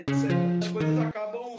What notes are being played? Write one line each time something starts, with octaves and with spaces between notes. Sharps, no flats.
C#3
F3
D#3